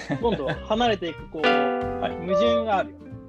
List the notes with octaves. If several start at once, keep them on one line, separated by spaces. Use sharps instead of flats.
B3 G4 F5
D5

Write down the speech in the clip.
どんどん離れていく、こう、はい矛盾があるよね。